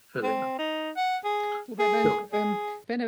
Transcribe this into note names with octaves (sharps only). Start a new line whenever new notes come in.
C4
D#4
F#5
G#4
G#4
G#4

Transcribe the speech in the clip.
verlängert. Wobei, beim, ja. ähm, Werner,